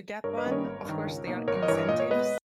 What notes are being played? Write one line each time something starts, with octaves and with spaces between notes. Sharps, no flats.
G2 A#4 C#5
B4 D#5
D#3 G3 A#3 C#4
A#4 C#5
G#1
G2 D#3
C#2
B2 A#3 D#4
G#1 A#4 C#5
D#5
G2 E3 A#4 C#5
A#2 D#5
C#5
G#3 B3 B4 D#5